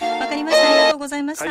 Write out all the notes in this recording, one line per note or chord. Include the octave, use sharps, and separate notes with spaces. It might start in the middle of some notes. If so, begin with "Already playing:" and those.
Already playing: A#3 D#4 F#4 A4 F5
A#3 C#4 F4 A4 D#5